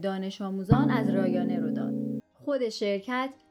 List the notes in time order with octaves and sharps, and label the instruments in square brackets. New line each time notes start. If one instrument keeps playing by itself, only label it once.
[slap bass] C#3 A3 B3